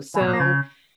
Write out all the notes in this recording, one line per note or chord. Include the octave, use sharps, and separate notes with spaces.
E3
B2
A#2
A#3
C#3